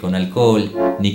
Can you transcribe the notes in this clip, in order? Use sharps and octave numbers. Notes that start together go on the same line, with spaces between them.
G#2
F#3 A3 C#4 F4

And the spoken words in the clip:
con alcohol ni